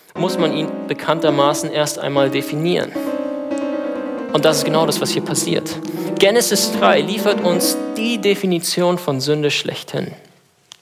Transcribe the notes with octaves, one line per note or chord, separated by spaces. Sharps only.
F#3 G#3
C4 D4
C#4 D#4
D4 E4
D#4 F4
D4 E4
C#4 D#4
C#4 D#4
C4 D4
C#4 D#4
C4 D4
C#4 D#4
B3 C#4
C4 D4
B3 C#4
A#3 C4
A#3 C4
A#3 C4
B3 C#4
C4 D4
G3 A3
F#3 G#3
D#3 F3
E3
E3
D#3
E3
D#3
E3
E3
D#3 F3
E3 F#3
F3 G3
G3 A3
A3 B3
G#3 A#3
F#3 G#3
G3 A3
G#3 A#3
A#3 C4
B3 C#4
C#4 D#4